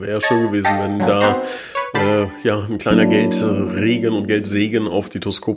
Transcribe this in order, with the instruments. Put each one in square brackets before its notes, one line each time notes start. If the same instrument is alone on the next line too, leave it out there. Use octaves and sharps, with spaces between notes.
[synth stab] C#5 D#5 A5 G#6
G4 A4 D#5 F5
A#2 D3 F#3
B3 C4 D#4 F#4 C5
B4 C#5
D3 G4 A5 B5 A6 C7
[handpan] F#3 A#3 D4 E4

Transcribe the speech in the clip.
Wäre schön gewesen, wenn da äh, ja ein kleiner Geldregen und Geldsegen auf die TuS